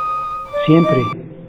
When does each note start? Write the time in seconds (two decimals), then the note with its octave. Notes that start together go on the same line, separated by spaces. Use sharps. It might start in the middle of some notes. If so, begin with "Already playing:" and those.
Already playing: D#6
0.53 D5 D6
0.84 D#5